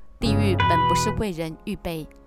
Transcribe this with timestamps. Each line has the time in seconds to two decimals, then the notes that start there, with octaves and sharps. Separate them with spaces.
0.22 G1 C#3
0.60 E2 B2 B4